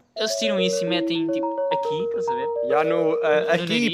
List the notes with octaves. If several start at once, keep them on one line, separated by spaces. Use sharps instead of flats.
E5
C#5
C#5
A#4
C#5
E4
E4
E4
C#5
A#5
C#5
A#5
A#4
A#4
A#4
A#5
A#4
D5
A#4
D5
A#4
A#4
A#4
A#4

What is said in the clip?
Eles tiram isso e metem tipo aqui, estás a ver? Ya no. ah, No aqui, nariz.